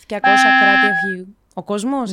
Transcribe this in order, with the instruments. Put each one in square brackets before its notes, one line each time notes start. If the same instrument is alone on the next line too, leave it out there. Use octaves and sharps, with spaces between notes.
[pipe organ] C4 [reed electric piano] G5 [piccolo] G#6